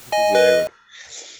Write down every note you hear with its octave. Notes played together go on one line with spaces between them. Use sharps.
D#5 G#5
B4 D#5